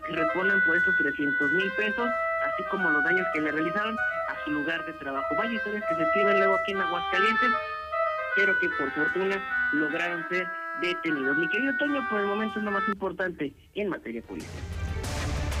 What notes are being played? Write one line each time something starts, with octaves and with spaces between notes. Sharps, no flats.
D#5
E5
C5
B4
B4
C5
E5
E5
D#5
G4
F#5
E5
D#5
C5
D#5
F#5
E5
D#5
C5
D#5
E5
E5
C5
C5
E5
E5
G4
A4
A4
D#5
E5
D#5
C5
B4
A4
C4
B3
C4
B3
C4
D#4
E4
E4
F#4
G4
F#4
F#4
G4
A4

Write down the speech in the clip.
que respondan por estos 300 mil pesos, así como los daños que le realizaron a su lugar de trabajo. Vaya historias que se escriben luego aquí en Aguascalientes pero que por fortuna lograron ser detenidos. Mi querido Toño, por el momento es lo más importante en materia política.